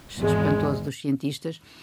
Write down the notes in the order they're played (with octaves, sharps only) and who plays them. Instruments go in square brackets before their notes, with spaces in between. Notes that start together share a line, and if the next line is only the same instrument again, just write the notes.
[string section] G#1 E2 G#3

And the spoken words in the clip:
espantoso dos cientistas.